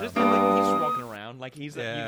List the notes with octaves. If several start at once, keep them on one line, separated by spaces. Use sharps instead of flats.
G2 A#3 B3 D#6